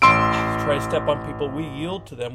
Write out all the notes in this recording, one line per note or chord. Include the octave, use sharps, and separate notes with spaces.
A1 C6 E6 D7